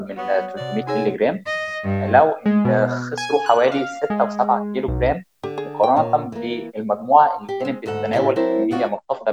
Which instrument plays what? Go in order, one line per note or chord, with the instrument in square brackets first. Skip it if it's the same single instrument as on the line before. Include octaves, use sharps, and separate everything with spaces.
[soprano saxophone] B3 [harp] F#4 C#5 D#6
[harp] C3 F#4 [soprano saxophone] D5
[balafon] D#4 G#4 C#5 [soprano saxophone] G#5
[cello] D#5
G2
[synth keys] G#3
B2
G#5
F#6
F5
G#3
B1
[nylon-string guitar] D3 [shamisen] G4
[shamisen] G#4
[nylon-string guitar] G4 [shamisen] G5
[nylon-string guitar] A#2 C#5 F5
E3 A#3
[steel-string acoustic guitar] G4
G#3 C4
D2 G#2 A4 F#5
A2 C#3 C4 D4 G4
F#3 C4 D4 E4 A#4 C5
D#4 F4 F#4 C#5 D5